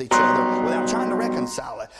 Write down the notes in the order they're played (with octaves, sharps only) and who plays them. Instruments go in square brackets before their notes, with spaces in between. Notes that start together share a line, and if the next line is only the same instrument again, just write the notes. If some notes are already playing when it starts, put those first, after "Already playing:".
[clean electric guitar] B2 F#3 G3 [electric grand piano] A#5 C6 F#6